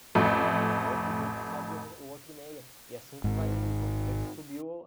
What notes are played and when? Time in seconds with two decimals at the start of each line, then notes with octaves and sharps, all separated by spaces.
0.15 A1 F2 A3
3.24 G#1 G#2